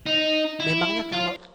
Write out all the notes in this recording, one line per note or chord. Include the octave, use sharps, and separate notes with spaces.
D#4
E4
F4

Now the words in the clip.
memangnya kalau